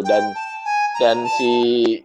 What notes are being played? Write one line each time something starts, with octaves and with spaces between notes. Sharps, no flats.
G5
A5
G#5
A#5
A5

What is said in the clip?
Dan dan si